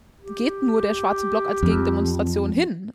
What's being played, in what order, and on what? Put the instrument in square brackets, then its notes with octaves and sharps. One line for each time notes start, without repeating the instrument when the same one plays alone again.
[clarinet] G4
[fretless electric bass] F2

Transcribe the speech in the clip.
geht nur der schwarze Block als Gegendemonstration hin.